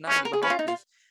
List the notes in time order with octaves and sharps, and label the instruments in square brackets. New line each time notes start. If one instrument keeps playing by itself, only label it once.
[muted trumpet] C#4 [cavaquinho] C#5
[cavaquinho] B4
A#4
G#4
[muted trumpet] C#4 [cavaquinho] B4
[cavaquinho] F4
D#4
F4